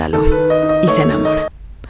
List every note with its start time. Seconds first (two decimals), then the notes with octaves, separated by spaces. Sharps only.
0.13 D#3 A4
0.32 B4
0.37 D#3
0.50 D#5
0.63 D#4
0.69 D#5
0.87 A3 C#5
1.13 D#3
1.25 D#5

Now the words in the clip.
aloe y se enamora.